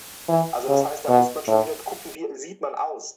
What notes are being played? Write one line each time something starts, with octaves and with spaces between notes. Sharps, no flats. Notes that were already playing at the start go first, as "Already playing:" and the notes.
E3
C#3
B2
A2